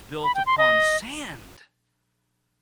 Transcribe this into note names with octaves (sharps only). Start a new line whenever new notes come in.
B5
G5
C6
D#5